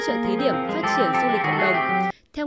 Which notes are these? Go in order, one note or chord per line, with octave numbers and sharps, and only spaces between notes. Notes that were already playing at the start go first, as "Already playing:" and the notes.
Already playing: G#4 A#4
A#3
F3
C4
F3
G#3
F3 G4 A4
C4
F3 G4 A4
G#3
G4
D#3 F#4 G#4
A4
A3 F#4 G#4
C4 G4
F#3